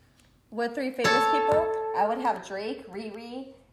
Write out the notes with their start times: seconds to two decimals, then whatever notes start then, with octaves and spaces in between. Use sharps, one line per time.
1.04 A4 C#5